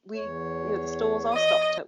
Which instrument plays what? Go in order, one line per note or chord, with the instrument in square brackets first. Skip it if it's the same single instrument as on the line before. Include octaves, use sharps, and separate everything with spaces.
[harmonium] E2 C#5
[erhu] D#5